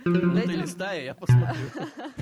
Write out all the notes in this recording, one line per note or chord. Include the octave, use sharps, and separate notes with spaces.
F3
F#3
F3
B2